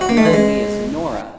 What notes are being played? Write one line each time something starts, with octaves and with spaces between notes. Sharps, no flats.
F#4
A#3
A3
E3
G#3